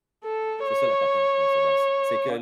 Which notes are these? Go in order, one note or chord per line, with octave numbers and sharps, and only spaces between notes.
A4
C#5